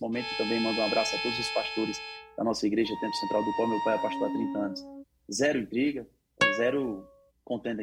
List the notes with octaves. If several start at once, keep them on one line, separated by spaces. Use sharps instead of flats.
A4 G#5
A#5
C#4
C#5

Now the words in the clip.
momento e também mando um abraço a todos os pastores da nossa igreja Tempo Central, do qual meu pai é pastor há 30 anos. Zero intriga, zero contenda